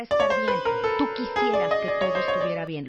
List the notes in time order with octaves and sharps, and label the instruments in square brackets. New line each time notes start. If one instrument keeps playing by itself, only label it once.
[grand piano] D5
C#5
C5
B4
A#4
A4
G#4
D5
D#5
D5
C#5
C5
C#5
D5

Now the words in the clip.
a estar bien? Tú quisieras que todo estuviera bien.